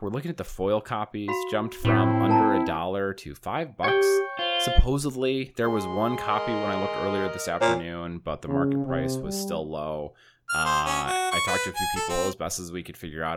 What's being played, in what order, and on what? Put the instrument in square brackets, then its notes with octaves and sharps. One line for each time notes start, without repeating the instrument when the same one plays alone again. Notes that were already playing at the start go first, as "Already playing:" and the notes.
[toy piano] F#4 F5 B5
[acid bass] A2 [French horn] C4 [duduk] E4
[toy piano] A#4 A5 A#5
[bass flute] G4 [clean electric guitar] C#5 G5
[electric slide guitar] F4 [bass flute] C5
[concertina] G#3 C6
[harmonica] A#4 D#5
[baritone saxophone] A#2 [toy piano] C#5
[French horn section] C#3
C3
G3
[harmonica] F6
C5
C#4
F#4
C#6
B4
G#5
A4
C4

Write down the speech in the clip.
We're looking at the foil copies, jumped from under a dollar to five bucks. Supposedly, there was one copy when I looked earlier this afternoon, but the market price was still low. Uh, I talked to a few people as best as we could figure out.